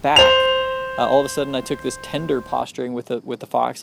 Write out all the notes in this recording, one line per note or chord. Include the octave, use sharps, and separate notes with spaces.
C5 F7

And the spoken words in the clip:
back uh, all of a sudden i took this tender posturing with the with the fox